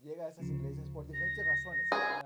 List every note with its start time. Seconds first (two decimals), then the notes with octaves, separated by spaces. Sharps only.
0.40 D2 C#3 F3
1.14 A#6
1.92 G#4